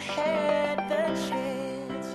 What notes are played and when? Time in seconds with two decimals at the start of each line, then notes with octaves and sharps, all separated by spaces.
0.09 G3
0.21 D#4
0.35 A3
0.49 D#5
0.64 A5
0.78 G5
0.92 G#3
1.04 D#4
1.32 A#5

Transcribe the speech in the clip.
had the chance.